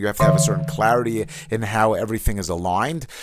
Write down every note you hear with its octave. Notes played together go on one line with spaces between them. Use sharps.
D3 E3 C#5 E5